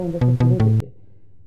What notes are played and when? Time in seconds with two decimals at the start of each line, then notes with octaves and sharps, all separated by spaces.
0.21 B2
0.40 B2
0.60 A2